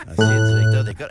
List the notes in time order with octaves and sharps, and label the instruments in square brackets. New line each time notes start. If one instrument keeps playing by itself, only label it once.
[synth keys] A2 F#6